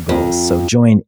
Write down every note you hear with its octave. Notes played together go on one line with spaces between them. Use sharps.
F2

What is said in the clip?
goals. So join